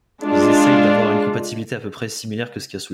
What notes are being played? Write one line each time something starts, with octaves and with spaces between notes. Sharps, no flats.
G#3 D4 F4